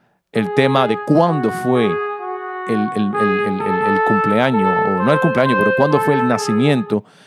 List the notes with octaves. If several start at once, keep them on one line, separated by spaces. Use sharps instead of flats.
G#4
F#4
G#4
F#4
G#4
A4
A4
C5
C5
A4
G#4